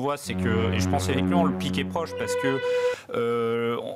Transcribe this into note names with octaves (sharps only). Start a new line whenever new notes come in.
F#2
B4